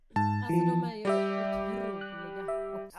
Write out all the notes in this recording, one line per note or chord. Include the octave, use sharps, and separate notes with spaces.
G#2 A5
E3 F3
G3 G4 D5 E5
F#6
E5